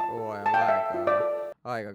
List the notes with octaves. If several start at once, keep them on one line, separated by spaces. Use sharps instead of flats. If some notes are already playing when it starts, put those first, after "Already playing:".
Already playing: F4 A5
A4
A4 A5
G5
F5
A4 E5
F4
D5
A4